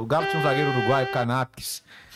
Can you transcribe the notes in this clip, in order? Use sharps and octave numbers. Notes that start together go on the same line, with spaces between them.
G4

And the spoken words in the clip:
O Galo tinha um zagueiro uruguaio, Canapes.